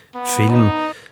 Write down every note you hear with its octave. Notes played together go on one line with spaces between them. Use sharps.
B3
D#4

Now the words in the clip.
Film